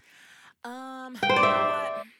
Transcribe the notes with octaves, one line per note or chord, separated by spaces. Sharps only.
G5
C5
D5
E5